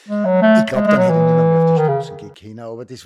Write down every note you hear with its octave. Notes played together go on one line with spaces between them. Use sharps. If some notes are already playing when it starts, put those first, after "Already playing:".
G#3
F#3
A3
G#3
G#3
F#3
E3
D#3
C#3